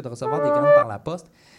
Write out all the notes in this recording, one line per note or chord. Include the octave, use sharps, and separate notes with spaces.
A4
D4
D5